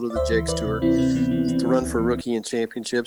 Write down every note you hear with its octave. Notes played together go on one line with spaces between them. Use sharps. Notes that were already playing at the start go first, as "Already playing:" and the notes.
D5
D2 C5 E5
E3
E3 B4 D5
C3
E3 C4 E4
C3 C4
E3 B3
E3 C4
E3 C4
E3
D2
E3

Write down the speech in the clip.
to the Jegs Tour to run for rookie and championship.